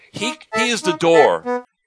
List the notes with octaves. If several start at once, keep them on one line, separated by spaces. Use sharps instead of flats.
D#4
A4 E5 A5
D#4
A4 E5 A5
B3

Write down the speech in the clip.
he, he is the door.